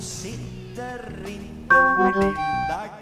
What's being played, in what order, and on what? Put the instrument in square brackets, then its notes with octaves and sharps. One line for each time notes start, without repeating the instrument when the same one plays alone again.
[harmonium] C4 [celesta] C#6 G6
[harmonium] G3 B3 F#4
G3
G5